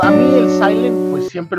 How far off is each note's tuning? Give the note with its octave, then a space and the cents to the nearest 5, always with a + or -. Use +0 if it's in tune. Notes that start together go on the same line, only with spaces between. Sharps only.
F#3 +0 D4 +15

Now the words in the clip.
a mí el Silent pues siempre